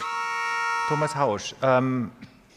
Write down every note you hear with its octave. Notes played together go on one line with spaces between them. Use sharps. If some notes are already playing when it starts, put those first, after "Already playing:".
A#4 C#6 E6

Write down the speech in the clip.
Thomas Hausch, ähm,